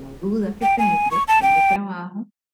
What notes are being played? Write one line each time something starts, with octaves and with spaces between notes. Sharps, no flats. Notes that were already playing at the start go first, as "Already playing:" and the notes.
G5
G#5
C#6
A5
G5